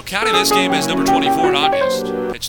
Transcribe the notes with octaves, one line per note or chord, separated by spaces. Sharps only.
A4
F#3 A#3 C#4 E4 G#4
G#4
G4
G4
G4
G4
F#4
G4
C#5
F#3 A#3 D4 G4 B4 C5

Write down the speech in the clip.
counting this game as number 24 in August, pitch